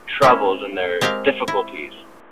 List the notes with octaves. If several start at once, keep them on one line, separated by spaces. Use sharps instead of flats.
G#3 A#3 C4 C#4 E4
G#3 C4 G4 A#4 F5
E4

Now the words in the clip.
troubles and their difficulties,